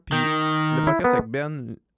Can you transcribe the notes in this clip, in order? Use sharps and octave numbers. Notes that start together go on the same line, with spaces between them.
D#3 G5
E4
B3 A#4